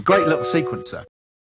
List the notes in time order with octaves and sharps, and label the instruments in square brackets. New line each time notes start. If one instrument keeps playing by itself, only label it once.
[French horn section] F#4 [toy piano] B4 [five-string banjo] D5 [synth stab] D#6